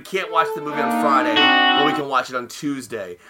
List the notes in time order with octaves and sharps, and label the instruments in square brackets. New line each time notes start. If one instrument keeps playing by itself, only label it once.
[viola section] A4
[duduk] A#3 [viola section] D4 D#4
[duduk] C4 [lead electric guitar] F#4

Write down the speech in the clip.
can't watch the movie on Friday, but we can watch it on Tuesday.